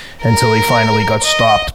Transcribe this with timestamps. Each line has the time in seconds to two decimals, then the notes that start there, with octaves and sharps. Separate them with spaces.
0.24 A#4
1.24 D#5